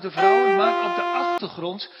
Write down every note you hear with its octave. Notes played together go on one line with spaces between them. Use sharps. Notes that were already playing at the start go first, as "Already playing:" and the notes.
G4
F4